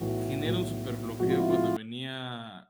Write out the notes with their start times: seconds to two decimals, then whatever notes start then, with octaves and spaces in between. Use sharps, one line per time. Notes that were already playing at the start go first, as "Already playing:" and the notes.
Already playing: B1 A2 E3 F#4
0.46 B1 A2 E3
1.19 A2 F3 G#3 C4 D#4 F#4
1.30 F4
1.39 E4
1.50 F4